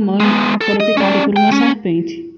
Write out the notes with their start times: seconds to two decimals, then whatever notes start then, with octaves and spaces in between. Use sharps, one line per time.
0.20 G#3 B3
0.61 A4
0.80 D#5
0.97 C#4 D5
1.36 C#2 G5
1.52 C#4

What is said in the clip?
mãe fora picada por uma serpente